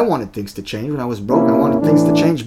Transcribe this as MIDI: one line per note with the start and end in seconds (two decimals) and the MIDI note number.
1.30 1.80 48
1.30 1.80 58
1.30 1.80 61
1.30 1.80 64
1.80 2.27 45
1.80 2.27 52
1.80 2.27 62